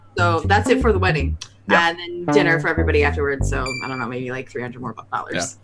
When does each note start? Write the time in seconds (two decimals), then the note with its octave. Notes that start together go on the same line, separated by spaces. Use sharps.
0.19 G#2
0.44 F#2
0.66 C4
0.81 C#2
0.95 F#2
1.09 D#3
1.20 D#2
2.28 D3
2.77 E2
3.40 G1
3.66 D7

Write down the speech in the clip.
So that's it for the wedding, Yeah. and then dinner for everybody afterwards. So I don't know, maybe like three hundred more dollars.